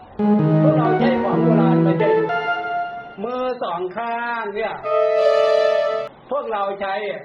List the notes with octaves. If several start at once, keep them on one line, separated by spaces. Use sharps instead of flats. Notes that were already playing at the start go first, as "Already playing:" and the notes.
G#3
D#3
F#4
A#3
E3
A4
F5
A4 D#5 E5
D5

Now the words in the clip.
พวกเราใช้ของโบราณไม่ใช่อยู่มือสองข้างเนี่ยพวกเราใช้